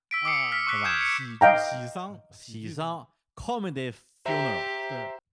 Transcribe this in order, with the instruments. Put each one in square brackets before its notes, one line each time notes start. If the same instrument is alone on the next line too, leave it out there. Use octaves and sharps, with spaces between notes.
[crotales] E6 B6 D7
D6 D#6 C7 C#7
F6 B6
C#6 D6 F#6 B6 C#7
D#6 G6 G#6 E7
C#7
[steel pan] D#5 F5 G5 A#5
[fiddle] G4 [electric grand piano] C5 E5 A#5